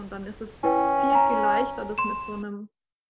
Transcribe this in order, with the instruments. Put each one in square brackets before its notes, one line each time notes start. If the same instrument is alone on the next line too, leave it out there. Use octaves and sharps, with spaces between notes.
[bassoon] C#4 [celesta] E4 B4 G5
[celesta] G#5 A#5
C6 E7